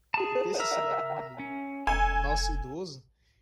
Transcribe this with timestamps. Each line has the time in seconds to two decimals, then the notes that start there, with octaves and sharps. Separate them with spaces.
0.14 G#4 A5
0.60 A#4 E5 E6
1.39 C#4
1.87 F1 A4 G#5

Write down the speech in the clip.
porque esse cidadão aí, nosso idoso,